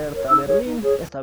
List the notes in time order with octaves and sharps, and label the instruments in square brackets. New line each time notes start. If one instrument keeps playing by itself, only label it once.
[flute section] A#4 C#5
D#4 E6
G#4 C#5
D#4
G#4 C#5